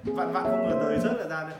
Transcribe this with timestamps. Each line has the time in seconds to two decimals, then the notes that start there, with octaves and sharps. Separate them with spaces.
0.04 A#3 C4 G#4
0.45 A#3 G#4 C#5 E5
0.66 A3 D4 C5
0.96 F3 A#3 B3